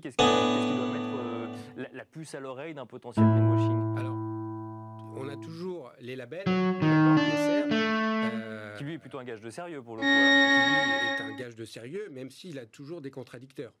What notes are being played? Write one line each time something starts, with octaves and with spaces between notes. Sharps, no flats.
A2 B3 D4 G#5 D#6
A2 E4
F#3
D#3
D4
A3
C#4 A#6